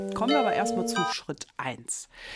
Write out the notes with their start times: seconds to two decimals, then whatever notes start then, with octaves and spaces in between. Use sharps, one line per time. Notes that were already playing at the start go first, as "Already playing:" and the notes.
Already playing: G3 B4
0.28 A4 D5 F5
0.61 A#3
0.95 G5 B5 D#6 G6